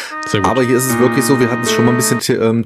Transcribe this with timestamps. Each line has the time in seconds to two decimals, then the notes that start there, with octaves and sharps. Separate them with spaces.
0.12 D#4
0.89 A#2
1.66 A3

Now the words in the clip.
Sehr gut. Aber hier ist es wirklich so, wir hatten es schon mal ein bisschen the ähm,